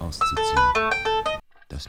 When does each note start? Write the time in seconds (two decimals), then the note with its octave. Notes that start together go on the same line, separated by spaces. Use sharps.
0.21 E6
0.37 A4
0.57 B4
0.75 A3
0.91 G5
1.05 A4
1.26 D#5